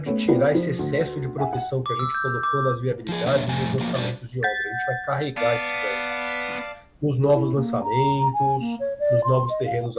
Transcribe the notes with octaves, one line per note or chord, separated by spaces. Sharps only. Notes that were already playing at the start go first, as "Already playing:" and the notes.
A3 B3 C#4
B3 C4 F4 G4 A#4 D5
F3
D2
E5 F#5 G#5
F#5
D6
E6
G6
D6
F3 G#4
E2 A#3 D4 C#5 E5
F2 A2 G#5
F3 F#3 A#3
G3 D4 F#4 C5 D5
F#5 G6 A6
B3 D5 F5 A5
G#4
E4
A#3
A#5
G#5
A#3
C#5
D5
C6
D#5
F5